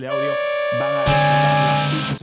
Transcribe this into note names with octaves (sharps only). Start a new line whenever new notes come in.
C#5 D5
C#2 D3 C4 G#5